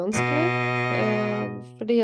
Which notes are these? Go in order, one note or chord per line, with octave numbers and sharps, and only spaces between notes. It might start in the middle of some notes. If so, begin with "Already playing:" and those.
B2 D#5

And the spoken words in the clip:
vanskelig. Uh, fordi